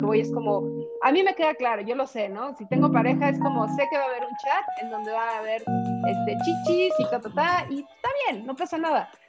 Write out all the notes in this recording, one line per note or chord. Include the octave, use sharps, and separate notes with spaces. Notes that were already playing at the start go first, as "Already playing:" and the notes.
Already playing: D#3 A#3 C#4
A#4
A#4
D#3 F#3 C4 D#4
A#5
G#5
A#5
G#5
G#5
F#5
G#5
A#5
A#2 F#3 A#3 F#5
F5
F#5
D#5
D#5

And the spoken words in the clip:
que voy es como, a mí me queda claro, yo lo sé, ¿no? Si tengo pareja es como, sé que va a haber un chat en donde va a haber este, chichis y ta, ta, ta, y está bien, no pasa nada.